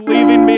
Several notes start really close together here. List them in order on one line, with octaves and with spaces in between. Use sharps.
D4 F4 F5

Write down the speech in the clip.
leaving me